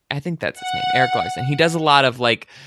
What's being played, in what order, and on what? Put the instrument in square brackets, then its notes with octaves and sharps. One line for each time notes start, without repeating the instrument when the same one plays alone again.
[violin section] F#5